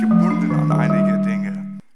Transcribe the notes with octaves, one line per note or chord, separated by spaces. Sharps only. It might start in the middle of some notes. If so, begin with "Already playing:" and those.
Already playing: A3
F3
D4
D#3
G3
G3